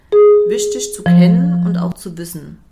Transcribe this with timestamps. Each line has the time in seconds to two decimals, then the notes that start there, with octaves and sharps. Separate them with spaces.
0.12 G#4
1.06 F3